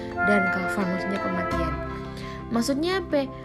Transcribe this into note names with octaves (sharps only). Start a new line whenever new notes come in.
F4
E4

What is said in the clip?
Dan kafan maksudnya kematian. Maksudnya apa?